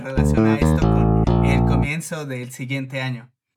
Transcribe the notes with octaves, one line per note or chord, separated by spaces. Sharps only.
D2
A2
D#2
A1
A#1